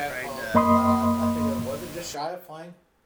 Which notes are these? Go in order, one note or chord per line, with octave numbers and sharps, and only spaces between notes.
F#2 A#3 D#5 B5 C6 D#6